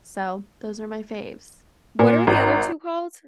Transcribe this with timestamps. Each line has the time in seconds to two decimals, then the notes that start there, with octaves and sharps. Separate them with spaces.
1.99 A#2
2.27 G#1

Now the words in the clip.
So those are my faves. What are the other two called?